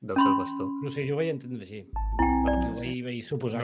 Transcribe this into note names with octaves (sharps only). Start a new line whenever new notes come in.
C#4 B5 C6
G#1 A5
B1 C4 E4 G5 G#5
D5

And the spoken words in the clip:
deu ser el bastó. No sé, jo ho vaig entendre així. Bueno, Jo No sé. vaig, vaig suposar No.